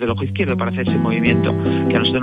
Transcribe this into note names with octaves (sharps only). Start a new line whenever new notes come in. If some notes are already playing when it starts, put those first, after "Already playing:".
G2
F#3
E3 A3
G2 E3 G3
E3 G3 C4
G3 B3